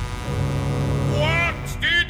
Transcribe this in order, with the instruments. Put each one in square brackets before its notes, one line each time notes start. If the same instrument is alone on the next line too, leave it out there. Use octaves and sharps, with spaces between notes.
[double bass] G1 C#2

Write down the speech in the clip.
What did